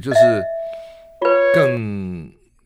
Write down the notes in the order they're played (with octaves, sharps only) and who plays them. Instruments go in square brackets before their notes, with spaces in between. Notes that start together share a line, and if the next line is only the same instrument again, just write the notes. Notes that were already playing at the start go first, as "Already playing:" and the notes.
[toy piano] D#5 E5
[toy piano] F4 B4 [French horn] C#5